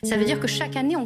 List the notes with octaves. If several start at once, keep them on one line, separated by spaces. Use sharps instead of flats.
A3
G#3
C#3